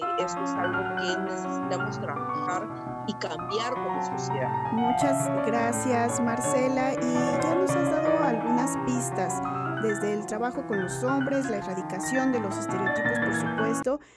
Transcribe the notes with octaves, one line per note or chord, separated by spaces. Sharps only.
F4 E6
F3
C#4
A2
F#6
F#3 F6
F6
F#3
F#6
E4 F#6
F#3
C#4
C3
A2 F6
A2
B3 D6
C#6
D3
D6
E4
B2
B2
B2
F4
B2 D#6
D6
F4 C#6
B5
F#3
A#5
C4 A5
C3
A2 A#5
A5
A2
A#5
F3 G#5
F#5
F3
F5
C#3 E5
C#3
C#5
C#4 D5
A2
A2
A2
B2 C#5
B2
D3 C#5
D3
D4
E3
B2 D5
C#5
B2
C5
C#4 C#5
C#3 D5
F4 D5
D#5
E3 D5
D#4 G#5
G#5
E3
A5
C#4 A#5
C3
F4
F#3
C#4 B5
C3 D#6
E6
E4 F6
F#6
E3
A6
F4
F#3
F4
E3
C3 A6
G6
F#6
C3 G6
C#3 F6
F#6
C#3
G6
F4 G#6
F3
D#3
D#3
A#6
C4 A6
A2
E4
B2
D4 A6
A#6
A#2 A6
G#6
E3 A6
G#6
E3
G6
C#4 F#6